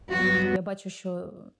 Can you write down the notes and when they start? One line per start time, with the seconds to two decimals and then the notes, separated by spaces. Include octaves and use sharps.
0.12 G2 F#3 B3 F#4